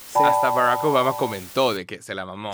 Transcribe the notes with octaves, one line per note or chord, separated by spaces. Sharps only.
D5 G5 A5 B5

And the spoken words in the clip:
Hasta Barack Obama comentó de que se la mamó.